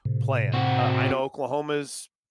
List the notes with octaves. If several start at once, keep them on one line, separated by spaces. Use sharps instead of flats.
A2 C3
C4 F#4